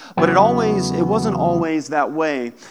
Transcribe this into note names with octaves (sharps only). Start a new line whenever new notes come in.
E2 C#3 E3 F#3 A3 B3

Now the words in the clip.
But it always it wasn't always that way.